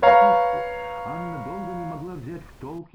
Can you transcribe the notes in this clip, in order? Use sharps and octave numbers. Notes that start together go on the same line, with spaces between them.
B4 C#5 F5 A#5